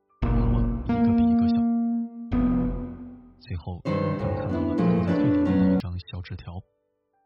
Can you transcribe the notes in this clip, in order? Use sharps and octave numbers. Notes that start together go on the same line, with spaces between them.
F#1 B1 A#2
A#3
F1 B3
G2 C3 D#3 C5 C#5
D2 A2
B3 D4 E4
A#2 F3 G#3 A3
A3 D4 B4 C#5 D5
B2 F#3 C#4